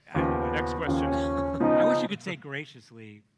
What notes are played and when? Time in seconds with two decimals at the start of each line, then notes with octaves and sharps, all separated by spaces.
0.15 D#2 C#3 F3 B3
0.87 D#2 C#3 F3 C#4
1.60 C#3 F3 B3 D#4